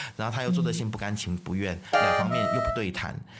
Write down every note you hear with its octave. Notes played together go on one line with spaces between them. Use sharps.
G#4 D5 D#5 F5 G5
D#5 E5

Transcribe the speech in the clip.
然后他又做的心不甘情不愿，两方面又不对谈，